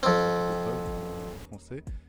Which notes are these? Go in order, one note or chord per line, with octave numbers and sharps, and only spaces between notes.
F2 C4